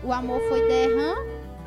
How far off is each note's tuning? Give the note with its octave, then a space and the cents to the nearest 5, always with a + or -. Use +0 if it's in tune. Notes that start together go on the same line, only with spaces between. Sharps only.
A#4 -45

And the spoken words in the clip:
o amor foi derramado.